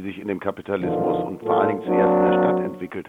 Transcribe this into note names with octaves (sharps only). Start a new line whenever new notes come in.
E2 B2 D3 D#3 F3
A2 F#3 A#3 F4 A4
F#3 A#3 C4 D4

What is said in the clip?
sich in dem Kapitalismus und vor allen Dingen zuerst in der Stadt entwickelt